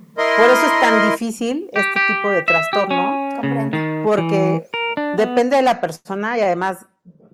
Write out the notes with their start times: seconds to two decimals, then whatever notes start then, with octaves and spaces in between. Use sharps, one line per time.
0.18 E4 A#4 D#5 C6
1.76 G4
1.96 G4
2.48 E5
2.73 G4
2.91 C#4
3.43 C#3
3.73 D#3
4.18 E3
4.74 A#4
4.97 D4
5.18 B3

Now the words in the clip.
por eso es tan difícil este tipo de trastorno. Comprendo. Porque depende de la persona y además